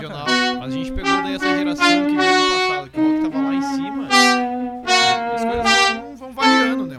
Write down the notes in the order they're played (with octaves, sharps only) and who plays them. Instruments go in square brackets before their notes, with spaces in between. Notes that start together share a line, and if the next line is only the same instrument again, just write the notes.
[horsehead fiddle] B3 [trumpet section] F#4
[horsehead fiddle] C4
[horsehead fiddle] C#4 [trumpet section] G4
[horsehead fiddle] D4 [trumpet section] F#4
[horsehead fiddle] D4 [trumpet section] F4
[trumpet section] F#4
[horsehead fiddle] D#4
C#4
[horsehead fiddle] B3 [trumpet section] G4
[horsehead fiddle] A#3 [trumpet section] F#4
[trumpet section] G4
[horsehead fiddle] C4 [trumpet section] A4